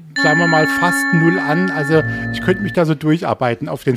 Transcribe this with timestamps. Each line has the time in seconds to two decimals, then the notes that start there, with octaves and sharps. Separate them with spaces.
0.16 C#4 A6
1.93 A1 A#2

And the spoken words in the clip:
sagen wir mal, fast null an, also ich könnte mich da so durcharbeiten auf den